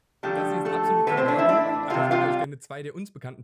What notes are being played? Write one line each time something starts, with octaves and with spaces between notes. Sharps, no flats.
D3 F3 G3 A3 G4
A3 A4
A2 E3 A3 B3 B4
C4 C5
D4 D5
E4 E5
D4 D5
C3 G3 F4 F5
F4 F5